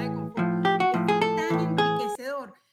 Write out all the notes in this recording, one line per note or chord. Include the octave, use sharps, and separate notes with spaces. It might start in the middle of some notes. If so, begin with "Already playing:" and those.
Already playing: A2 E3 G#4
A2 F3
G4
F#4
A2 F3
G#4
A4
A2 E3
G#4